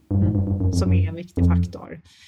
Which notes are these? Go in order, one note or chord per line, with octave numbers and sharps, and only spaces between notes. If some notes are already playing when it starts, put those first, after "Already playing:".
G2
G#2
G2
G2
F#2
F2
F#2
F2